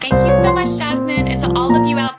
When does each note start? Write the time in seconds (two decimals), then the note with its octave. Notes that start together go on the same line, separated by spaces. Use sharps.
0.11 C2 C5
0.28 C#5
0.38 F3
0.47 C6
0.64 A#2
0.90 C4
1.17 C2
1.43 F3
1.69 A#2 A#5